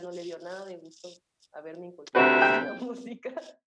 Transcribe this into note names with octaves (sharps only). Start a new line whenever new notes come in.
D2 C3 C4 F#4 B4 E5
G5